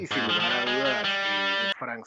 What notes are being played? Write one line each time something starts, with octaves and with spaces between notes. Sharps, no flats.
G#2
F3
F3
G3
G#3
G#3
G3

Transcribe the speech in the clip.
Sí, sin lugar a dudas, un Frank